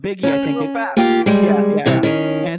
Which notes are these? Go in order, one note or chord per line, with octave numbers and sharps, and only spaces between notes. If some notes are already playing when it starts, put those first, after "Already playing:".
C#4
A#3 F4 G4
G3 G#3
G2 C3 E3
D#3 C#4